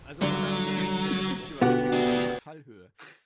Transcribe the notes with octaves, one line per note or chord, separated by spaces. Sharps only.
G2 D3 F#3
B2 D3 B3 G4 F#5
D4 F#4